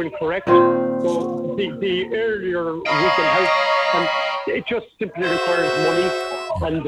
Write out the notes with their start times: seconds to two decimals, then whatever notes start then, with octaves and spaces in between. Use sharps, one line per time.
0.47 A#2 D#3 C4 F4
2.86 C#5 D#5 F5 G5 A#5 B5 C#6
5.24 F#4 G#4 C5 E5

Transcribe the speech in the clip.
and correct. So the, the earlier we can help, and it just simply requires money, and